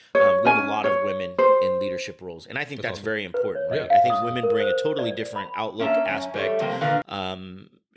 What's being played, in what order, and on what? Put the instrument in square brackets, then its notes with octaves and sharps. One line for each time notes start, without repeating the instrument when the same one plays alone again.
[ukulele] C#5
C#4 G#5
C#5
C5
[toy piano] B4
C#5
D#5
F5
D#6
A#4
C5
D5
B5
[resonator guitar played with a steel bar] A#3 C#4 E5 A5
F#2 C#4
G3 A3 C#5
C3 F3 G3 A#3 C4
A#2 D3 D#3 A#4 B4 F5